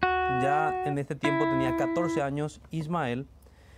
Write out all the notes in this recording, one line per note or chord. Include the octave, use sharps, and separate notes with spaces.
F#4
E4